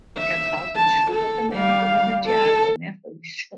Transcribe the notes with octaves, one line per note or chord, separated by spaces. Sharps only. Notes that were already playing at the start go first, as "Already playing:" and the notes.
E5
A5
A4
G3 F5
A4